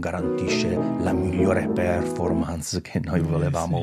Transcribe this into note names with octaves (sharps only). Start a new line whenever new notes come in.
D#3 F#3 B3
B2 A3 D#4 A4
C3 E3 A3 D#4
E2 D#3 F#3 C4
G2 D#3 A3 E4 G4
A2 G3 D#4 F#4 A4
E3 B3 F#4
E3 A3 C4 E4